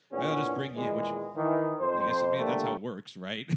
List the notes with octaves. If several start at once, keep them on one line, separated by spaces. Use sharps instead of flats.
E2 A#2 B3 C#4 D4 G#4
E2 A#2 D#3 E3 G#3
D#3 E3
F2 C5
A#2 D3 G3 A3 A#3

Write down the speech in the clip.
"I'll just bring you in," which. I guess I mean that's how it works, right?